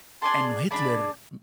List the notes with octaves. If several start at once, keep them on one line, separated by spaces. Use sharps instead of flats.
D4 G#4 D5 A5 C6
D4 G#4 D5 A5 B5